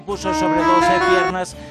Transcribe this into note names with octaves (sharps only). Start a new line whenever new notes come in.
D#4
E4
F4
F#4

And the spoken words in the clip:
puso sobre dos piernas,